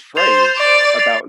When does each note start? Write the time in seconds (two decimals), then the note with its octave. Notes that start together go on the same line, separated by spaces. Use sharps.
0.17 C5 A6 C7 F7
0.58 D5
0.99 A6 C7 F7